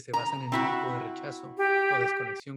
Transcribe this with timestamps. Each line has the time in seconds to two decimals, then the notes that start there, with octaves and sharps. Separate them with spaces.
0.13 A#5
0.52 C4 E4 F#4
1.58 G4